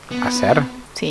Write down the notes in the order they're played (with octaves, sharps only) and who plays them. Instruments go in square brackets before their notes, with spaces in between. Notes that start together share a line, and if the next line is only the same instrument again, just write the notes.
[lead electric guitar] B3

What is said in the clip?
¿Hacer? Sí.